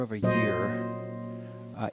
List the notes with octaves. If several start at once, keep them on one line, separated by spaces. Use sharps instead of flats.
A#2 F#3 C5 D#5